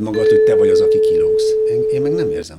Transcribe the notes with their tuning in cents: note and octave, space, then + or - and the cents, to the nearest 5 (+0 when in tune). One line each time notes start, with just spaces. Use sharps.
A4 -20